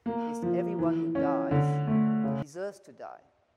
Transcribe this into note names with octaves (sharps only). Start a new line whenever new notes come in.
A#3
F3
E3
C#4
D3
A3
C#3